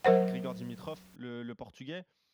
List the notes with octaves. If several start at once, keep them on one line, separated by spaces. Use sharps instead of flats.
F#3 A#4 C5 F#5